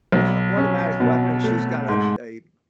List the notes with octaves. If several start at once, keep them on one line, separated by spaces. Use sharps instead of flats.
B1
C#4
B2
A3
G#2